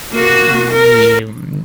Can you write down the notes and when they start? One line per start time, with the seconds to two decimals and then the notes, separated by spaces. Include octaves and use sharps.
0.12 A#3 F#4
0.72 A#4